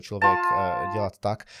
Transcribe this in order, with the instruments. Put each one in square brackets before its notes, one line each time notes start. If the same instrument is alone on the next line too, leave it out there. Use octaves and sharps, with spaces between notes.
[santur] F4 A5